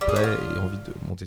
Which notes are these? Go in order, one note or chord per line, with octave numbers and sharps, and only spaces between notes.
G3
G#4
C#4
F4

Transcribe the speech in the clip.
prêts et envie de monter